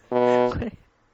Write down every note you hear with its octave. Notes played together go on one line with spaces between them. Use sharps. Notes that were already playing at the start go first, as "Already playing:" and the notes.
B2